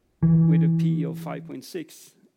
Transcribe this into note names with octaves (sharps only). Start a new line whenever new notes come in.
E3